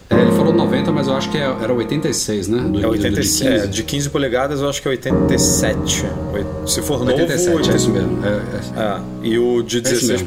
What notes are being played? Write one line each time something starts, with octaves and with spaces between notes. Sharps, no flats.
G#2 F3 A#3 C#4
D#2 D#3 F#3
F1 D#2 C#3 F#3 A#3
B1 B2 G#3 D#4 F#4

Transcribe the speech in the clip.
É, ele falou 90, mas eu acho que é- era 86, né? Do, É do 80, de 15. é, de 15 polegadas eu acho que é 87. Oit- Se for novo, 87, 80 é isso mesmo. É, é. É, e o de 16 mesmo.